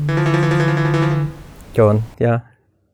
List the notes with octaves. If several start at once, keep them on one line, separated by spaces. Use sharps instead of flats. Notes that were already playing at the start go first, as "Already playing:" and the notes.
Already playing: D3
E3
F3
E3
F3
E3
F3
E3
F3
E3
F3
E3
F3
E3